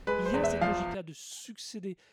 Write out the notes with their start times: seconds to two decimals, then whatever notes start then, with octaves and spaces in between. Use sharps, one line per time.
0.07 G#3 B4
0.26 C5
0.34 E2
0.44 E5
0.61 F3 F5